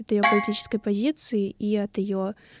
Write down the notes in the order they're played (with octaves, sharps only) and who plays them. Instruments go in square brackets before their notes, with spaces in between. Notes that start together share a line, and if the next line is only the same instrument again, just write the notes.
[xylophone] F5 G#5 C#6 G#6 C7 C#7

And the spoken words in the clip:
от ее политической позиции и от ее